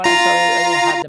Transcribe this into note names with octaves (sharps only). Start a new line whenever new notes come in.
F4 A#5